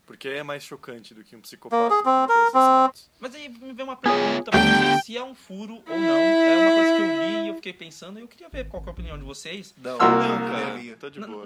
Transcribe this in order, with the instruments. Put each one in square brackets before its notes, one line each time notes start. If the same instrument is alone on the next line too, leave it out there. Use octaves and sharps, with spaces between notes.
[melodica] A#3
G#4
C4
A#4
C4
[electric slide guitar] B3 F4 C#5 [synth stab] G#4
[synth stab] D#2 G3 A3 [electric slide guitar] D3 B3 G4 [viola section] G5
[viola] E4 E5
[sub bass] G#1
G#1
A#1
G1
[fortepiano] C2 A#3 F#4 C6 E6 F6